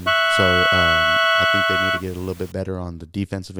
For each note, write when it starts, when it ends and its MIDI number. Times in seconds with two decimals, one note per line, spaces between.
0.07 1.96 76
0.07 1.96 85
0.07 1.96 90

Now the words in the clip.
So um, I think they need to get a little bit better on the defensive